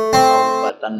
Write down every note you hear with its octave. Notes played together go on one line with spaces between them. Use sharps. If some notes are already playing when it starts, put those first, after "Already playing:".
Already playing: A3
C4